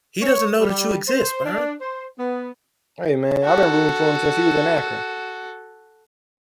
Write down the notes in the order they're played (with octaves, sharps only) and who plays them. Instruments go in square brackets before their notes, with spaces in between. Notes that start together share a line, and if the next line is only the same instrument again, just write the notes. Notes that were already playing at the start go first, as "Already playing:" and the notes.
[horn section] C#5
G3
C5
D4
C5
B3
[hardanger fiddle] F#4 A4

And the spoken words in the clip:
He doesn't know that you exist, Byron. Hey man, I've been rooting for him since he was in Akron.